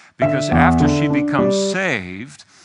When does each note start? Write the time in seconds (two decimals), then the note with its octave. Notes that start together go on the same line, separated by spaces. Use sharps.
0.22 D3 E5
0.51 E2
0.80 D3
1.10 D4
1.38 G3 D5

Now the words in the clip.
because after she becomes saved,